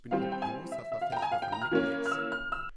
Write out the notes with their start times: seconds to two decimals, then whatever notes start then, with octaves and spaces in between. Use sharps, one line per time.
0.11 E3 G3 C4 F5
0.22 G5
0.32 G5
0.42 G#5
0.72 E5
0.92 E5
1.01 F5
1.12 G5
1.16 A#5
1.22 G#5
1.32 F5
1.42 G5
1.52 A#5
1.62 F6
1.71 E3 A#3 C#4
2.06 F6
2.11 E6
2.32 F6
2.52 E6